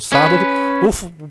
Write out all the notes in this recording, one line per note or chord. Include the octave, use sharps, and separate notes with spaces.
C#4 B4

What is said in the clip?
sábado. O, o